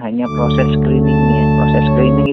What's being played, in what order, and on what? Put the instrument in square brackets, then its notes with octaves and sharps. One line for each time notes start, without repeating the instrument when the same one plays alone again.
[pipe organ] D2 D3 F#3 A3 D6
A5
C#5